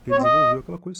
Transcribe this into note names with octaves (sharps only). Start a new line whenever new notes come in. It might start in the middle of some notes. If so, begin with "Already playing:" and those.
C#5
C4
D#5